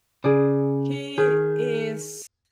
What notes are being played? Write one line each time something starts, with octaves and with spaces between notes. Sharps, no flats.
C#3 G#4 D5
D#3 G#4